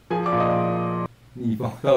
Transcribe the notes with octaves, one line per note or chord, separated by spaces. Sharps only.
F3 G#4 G#5
D5 D6
A#2
D#5 D#6